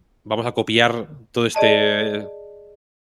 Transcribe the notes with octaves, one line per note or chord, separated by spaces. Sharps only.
G#4 D5 D#5 A5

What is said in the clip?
vamos a copiar todo este